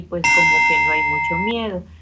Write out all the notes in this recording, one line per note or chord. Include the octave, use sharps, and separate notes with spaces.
A#5 C7 E7